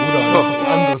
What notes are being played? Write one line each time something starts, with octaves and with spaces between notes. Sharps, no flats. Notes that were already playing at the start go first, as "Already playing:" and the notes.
Already playing: D4
C#4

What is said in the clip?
Bruder, das ist was anderes.